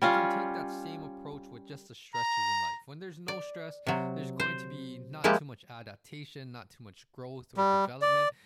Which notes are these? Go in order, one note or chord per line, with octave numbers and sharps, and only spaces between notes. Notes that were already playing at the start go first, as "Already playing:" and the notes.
G3 C#4 F4
A#5
D5
C3 F#3
C5
F3 G#3 A#3 E4 G4 A5
G3
D5